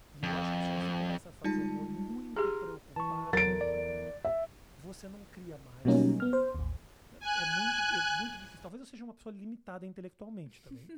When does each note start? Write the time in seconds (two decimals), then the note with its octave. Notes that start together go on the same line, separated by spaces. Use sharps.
0.23 F2
1.44 G3 G#3 D#4 F4 A5
2.36 G4 G#4 A#5 C6 F6
2.96 E3 A5 C#6
3.33 E2 F#3 A4 A#4 A6 D7
3.61 D5
4.25 E5
5.85 B2 F#3 G3 A#3 C#4 D#4
6.20 B3 F6
6.33 C5
6.55 A1 D#2
7.20 G#5 F#6